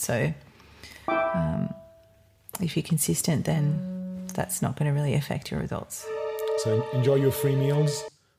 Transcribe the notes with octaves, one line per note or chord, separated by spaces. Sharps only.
E4 E5 G5 D6
F#3
A4 D5 D#5 A5 A#5